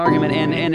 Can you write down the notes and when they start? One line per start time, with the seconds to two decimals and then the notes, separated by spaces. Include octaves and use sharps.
0.05 B2 G3 D4 B5